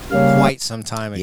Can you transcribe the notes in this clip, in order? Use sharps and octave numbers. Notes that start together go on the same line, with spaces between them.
C#3 G3 A#3 C#4 F5